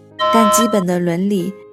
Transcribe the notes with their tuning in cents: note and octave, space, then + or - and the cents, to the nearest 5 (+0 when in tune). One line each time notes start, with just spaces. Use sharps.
D#5 +0 C6 -20 E6 +0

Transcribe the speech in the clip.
但基本的伦理。